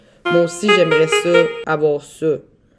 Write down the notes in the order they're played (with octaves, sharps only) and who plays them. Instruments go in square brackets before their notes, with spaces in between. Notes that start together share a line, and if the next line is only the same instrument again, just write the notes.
[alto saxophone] F4
G#4
A#4
G#4
A#4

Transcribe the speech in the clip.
moi aussi j'aimerais ça, avoir ça.